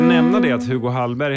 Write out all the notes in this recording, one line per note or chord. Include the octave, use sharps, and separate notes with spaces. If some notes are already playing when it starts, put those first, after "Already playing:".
Already playing: B3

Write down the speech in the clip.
nämna det att Hugo Hallberg,